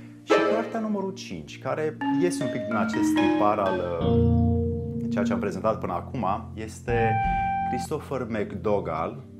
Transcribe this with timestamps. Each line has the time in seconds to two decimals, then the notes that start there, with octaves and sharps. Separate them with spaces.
0.30 E4 G#4 A4 C5 D5 D#5
2.01 C#4
2.41 D#5
2.71 A3
2.94 D#4
3.16 D#4 F4 D5 G#5
3.66 C#5 A5
4.01 F2 A#2 D3 A#3
6.89 A2 G5
7.24 F3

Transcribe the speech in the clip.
Și cartea numărul 5, care iese un pic din acest tipar al uh, ceea ce am prezentat până acum, este Christopher McDougall,